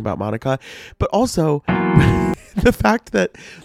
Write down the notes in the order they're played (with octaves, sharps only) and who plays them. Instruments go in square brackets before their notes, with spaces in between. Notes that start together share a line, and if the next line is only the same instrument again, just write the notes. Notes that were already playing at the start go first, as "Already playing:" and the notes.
[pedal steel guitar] E3 F#3 A#3 B3 F4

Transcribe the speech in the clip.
about Monica. But also the fact that